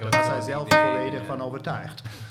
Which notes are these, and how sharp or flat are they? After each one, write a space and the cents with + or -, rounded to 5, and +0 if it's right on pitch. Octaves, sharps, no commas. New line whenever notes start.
D#4 -10
D#4 -20